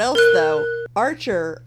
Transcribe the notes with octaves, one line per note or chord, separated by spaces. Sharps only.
A#4 F#6